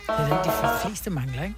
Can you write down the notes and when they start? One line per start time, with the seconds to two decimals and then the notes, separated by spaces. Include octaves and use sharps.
0.09 A3
0.31 F#3
0.48 A3
0.64 A#3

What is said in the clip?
det er den, de fleste mangler, ikke?